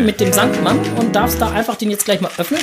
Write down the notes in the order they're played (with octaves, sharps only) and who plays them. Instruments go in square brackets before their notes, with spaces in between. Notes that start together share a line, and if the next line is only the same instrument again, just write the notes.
[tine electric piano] A2 [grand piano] B3
[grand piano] G#3
[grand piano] E3 [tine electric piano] F#3 C#4 F#4
[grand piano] D#3
[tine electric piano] A2 [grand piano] E3
[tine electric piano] F#3 C#4 F#4
[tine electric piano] D#2 [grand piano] E3